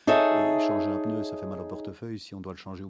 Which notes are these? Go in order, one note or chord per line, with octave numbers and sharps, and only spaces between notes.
D#4 G#4 A4 C#5 E5